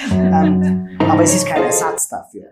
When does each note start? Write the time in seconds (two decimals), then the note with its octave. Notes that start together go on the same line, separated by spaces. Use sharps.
0.11 F#2
1.00 G#2 C#3 E3 F3 D#4 A#5
1.28 C#5
1.56 F4 G#4 A4 C5 D#5 F5